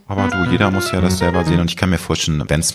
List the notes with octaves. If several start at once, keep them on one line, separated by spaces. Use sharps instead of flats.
B3
F5
B2
F4
F4
E5
F#2
A#4
G#4
D#3